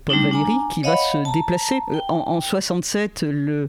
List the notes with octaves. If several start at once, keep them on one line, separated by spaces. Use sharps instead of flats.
G3 A3 C4 D4 D#4
D4 G#5 A#5
C#5 D#5 F5 F#5 B5
A5 A#5
G5